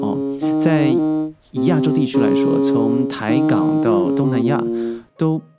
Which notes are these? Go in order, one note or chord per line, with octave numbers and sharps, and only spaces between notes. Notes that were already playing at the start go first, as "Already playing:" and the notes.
Already playing: C#3
D#3
F3
D#3
C3
C#3
D#3
F3
C#3
C3
A#2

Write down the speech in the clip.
哦，在以亚洲地区来说，从台港到东南亚都